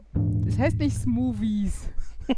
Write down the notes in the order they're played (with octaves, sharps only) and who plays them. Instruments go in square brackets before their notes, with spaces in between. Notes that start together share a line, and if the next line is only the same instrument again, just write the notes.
[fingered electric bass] D#1 G#2 E3 D4